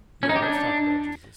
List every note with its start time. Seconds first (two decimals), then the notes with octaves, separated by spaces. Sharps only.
0.23 C#4
0.29 D#4
0.36 G4
0.42 D4